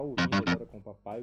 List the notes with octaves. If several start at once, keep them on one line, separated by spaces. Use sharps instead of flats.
F2
G2
F2